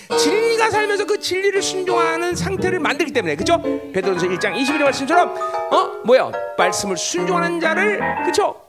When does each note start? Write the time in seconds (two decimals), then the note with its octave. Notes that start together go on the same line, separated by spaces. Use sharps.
0.10 G2 D#3 F#4 A#4 G5 G#5
0.73 D4
1.56 D3
1.88 D#3 A#5
2.31 F2 C#3 E3 F3
2.56 B2 F#3 G#3 D#4 G#4 A#4
2.81 D4
3.14 G#2 G#5
3.39 G1 E2 A#2 D4 E4 E5
3.64 C#4 E4 A4 C5
4.03 C4 G4 F5
4.16 G1 B5 F#6
4.38 G#6
4.50 G#5
4.68 D#4 F#4 A#4 A6
4.86 G#1 D#2 C#3 B3
5.12 F#4 G4 A4 E5 G#5 B5
5.36 E5 D#6
5.54 A#4 E5 G#5 A#5
5.71 F#4 G#4 B4
6.33 B4 D5 F5 A#5
6.59 A4 D#5 F5 G5 G#5 C6
7.17 F3 D#4 G4 D5 F5
7.62 G#3 D#4 G#4 C#5 F5
8.00 E2 C4 E4 A#4 G#5
8.17 D4 D#4 F#4 A#4 A5